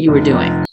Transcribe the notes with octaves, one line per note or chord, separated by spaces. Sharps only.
F1
F1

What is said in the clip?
you were doing.